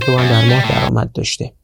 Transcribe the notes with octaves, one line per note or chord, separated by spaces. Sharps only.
C5
F#2
C#4
G3
A2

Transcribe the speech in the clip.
تومن در ماه درآمد داشته.